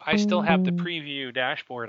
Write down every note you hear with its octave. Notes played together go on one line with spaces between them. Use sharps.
G#3
F#3
F3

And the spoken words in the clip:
I still have the preview dashboard.